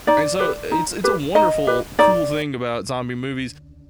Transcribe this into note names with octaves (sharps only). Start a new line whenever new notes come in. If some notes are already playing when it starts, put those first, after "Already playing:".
D#4 D5
G4 B4
D#4
G4 B4
D#4 D#5
G4 B4
D#4 D5